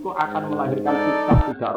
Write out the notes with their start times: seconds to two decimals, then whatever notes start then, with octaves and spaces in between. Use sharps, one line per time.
0.25 G#2
0.86 D#4 A4 D5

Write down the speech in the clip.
itu akan melahirkan sikap tidak